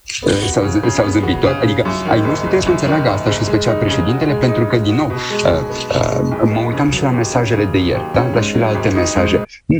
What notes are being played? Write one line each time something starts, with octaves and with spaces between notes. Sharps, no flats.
B3
F#4
C#3
C#3
B3
F#4
C#3
C#3
F#2
D#3
F#1
F#1
F#2
D#3
F#1
F#1
G#3
D#4
C#3
F#4
G#3
D#4
C#3
F#4
B2
G#3
B1
B3
B2
G#3
B1
B3
C#3
F#3
D#2
C#4
C#3
F#3
D#2
C#4
G#2
F#3
G#1
D#4
G#2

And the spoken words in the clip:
Eh, sau, sau zâmbitor. Adică ai noștri trebuie să înțeleagă asta și în special președintele, pentru că, din nou, uh, uh, mă uitam și la mesajele de ieri, da? dar și la alte mesaje.